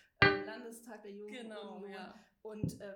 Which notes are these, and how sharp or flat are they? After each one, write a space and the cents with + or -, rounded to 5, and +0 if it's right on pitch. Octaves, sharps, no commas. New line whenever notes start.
D#4 -45 G4 +15 C5 +30